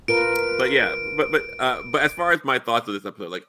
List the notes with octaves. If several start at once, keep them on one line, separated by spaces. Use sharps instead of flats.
F4 A#4 B4 D7